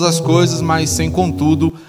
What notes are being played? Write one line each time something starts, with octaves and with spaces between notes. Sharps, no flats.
E3
C3
B2
F#2
E2
F#2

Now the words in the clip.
as coisas, mas sem, contudo,